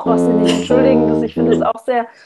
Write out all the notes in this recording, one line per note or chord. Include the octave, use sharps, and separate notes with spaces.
F2
D#2
E2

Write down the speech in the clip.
Du brauchst dich nicht entschuldigen, das, ich finde es auch sehr,